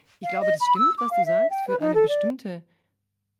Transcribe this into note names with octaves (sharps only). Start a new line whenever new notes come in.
F5
D#5
B5
E6
D6
F5
E5
G5
B4
D#4
A4
D5